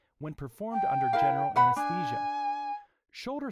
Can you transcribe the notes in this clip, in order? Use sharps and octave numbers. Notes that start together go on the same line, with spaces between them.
G5
E4 A#4 F5
B4 F#5 B5
D4 G#5